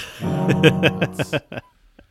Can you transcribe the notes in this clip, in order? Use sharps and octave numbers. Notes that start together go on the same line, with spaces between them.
F#1 F#2 D#3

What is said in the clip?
You know. That's,